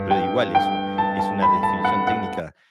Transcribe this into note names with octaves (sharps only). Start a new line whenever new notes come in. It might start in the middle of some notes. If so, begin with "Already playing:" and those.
Already playing: G2
G5
G5
A5
A5
B5
A5
F#5
F#5